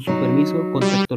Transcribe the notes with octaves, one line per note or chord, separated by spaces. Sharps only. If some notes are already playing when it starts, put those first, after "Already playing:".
F#3 D#4
G3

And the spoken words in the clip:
su permiso contactó